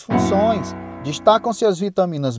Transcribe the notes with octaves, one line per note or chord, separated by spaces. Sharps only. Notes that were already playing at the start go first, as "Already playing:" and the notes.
B1 F#2 B3 E4 F#5